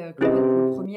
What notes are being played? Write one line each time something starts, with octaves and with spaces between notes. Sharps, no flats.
C3 C#4 E4 G#4 B4 D#5